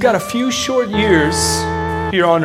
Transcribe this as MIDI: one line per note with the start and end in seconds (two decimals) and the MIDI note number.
0.04 0.14 56
0.19 0.86 74
0.93 2.11 40
0.93 2.11 69